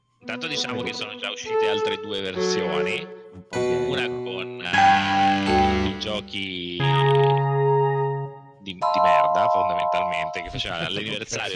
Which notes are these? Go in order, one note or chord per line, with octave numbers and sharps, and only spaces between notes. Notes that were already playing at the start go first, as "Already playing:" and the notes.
B3
A4
F#3 A4
B2 B4
G2 G5 G#5 G#6
D2 A4
C#3 G#4 A#5
D#5 F5 A5 B5 C6 E6